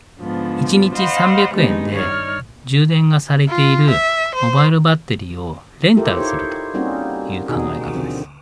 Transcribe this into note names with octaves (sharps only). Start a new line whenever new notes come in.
G#2 D3 F3 B3
C5 D#5 F5 F#5 B5 F6
D3 D#3 G3 G#3 B3 D#4
G2 D#4 C#5 D5 F6
F4
E5
C5
E4 F4 G4 A4 A#4
D#4 E4 G4 C5 C#5
G3 A#3 C4 C#4 D#4 F#4
B2 D#3 D#4 F#4 G#4
D3 F3 C4